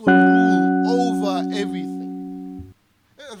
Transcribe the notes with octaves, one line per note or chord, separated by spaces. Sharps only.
F#3 C#4 F#4 F#5 F#6